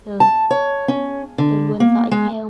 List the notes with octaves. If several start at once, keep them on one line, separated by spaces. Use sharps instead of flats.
A5
C#5
C#4
D3
A#3
G#3